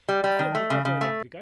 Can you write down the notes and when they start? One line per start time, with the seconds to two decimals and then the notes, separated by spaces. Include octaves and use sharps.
0.09 G3
0.24 G3
0.39 D#3
0.55 A3
0.70 C#3
0.85 C#3
1.01 A3